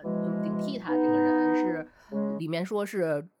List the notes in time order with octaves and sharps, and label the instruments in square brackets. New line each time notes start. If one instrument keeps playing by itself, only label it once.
[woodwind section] B2 E3 F3 G#3
B3 D#4
C#3 G#3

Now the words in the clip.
就是顶替他这个嗯人是里面说是。